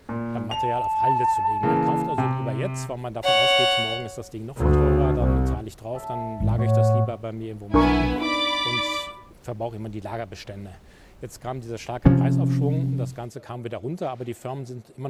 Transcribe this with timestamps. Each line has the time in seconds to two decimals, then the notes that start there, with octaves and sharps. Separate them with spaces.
0.09 A#2
0.51 A5 F7
1.63 C#3 E3 A#3
2.18 C3
3.24 C#5 F#5
4.58 D2
5.18 C2
5.95 E5 A5
6.40 A1 G#2
6.58 A2 F#4 C#5
7.74 B1 F#3 B3 D4 E4 A#4 G#5 C#6
8.22 D#4 D5 B5 D6
12.05 C3 F3 C#4